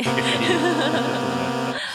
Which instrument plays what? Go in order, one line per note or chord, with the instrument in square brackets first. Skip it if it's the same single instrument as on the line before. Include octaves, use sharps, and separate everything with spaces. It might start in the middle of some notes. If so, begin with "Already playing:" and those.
[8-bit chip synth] C3 A#3 B3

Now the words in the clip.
ありがとうございました。